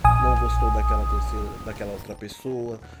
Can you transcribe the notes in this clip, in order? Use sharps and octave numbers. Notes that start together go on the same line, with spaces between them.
A#1 G#5 D#6